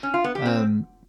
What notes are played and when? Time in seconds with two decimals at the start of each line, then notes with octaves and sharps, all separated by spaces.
0.03 C#4
0.14 F4
0.24 B3
0.35 G4
0.46 C4